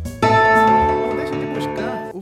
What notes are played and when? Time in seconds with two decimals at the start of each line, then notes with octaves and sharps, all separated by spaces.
0.22 A3 A4
0.45 C#4
0.67 D2
0.89 A3
1.11 D2
1.32 D3
1.55 D2
1.77 A3